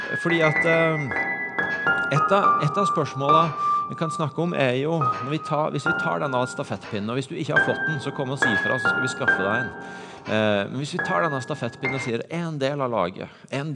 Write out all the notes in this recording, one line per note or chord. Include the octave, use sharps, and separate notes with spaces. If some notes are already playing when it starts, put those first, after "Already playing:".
Already playing: G#6
B6
C7
B6
C7
G#6
B6
G#6
F6
D#6
D6
D6
D#6
F6
G6
G#6
F6
G6
G#6
C7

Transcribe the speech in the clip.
fordi at eh, et av, et av spørsmålene vi kan snakke om, er jo vi tar, Hvis vi tar denne stafettpinnen, og hvis du ikke har fått den, så kom og si ifra, så skal vi skaffe deg en. Eh, men hvis vi tar denne stafettpinnen og sier er en del av laget, en